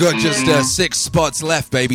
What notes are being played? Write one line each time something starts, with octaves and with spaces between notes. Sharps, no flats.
A2
G#3
C3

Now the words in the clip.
Got just uh, six spots left, baby.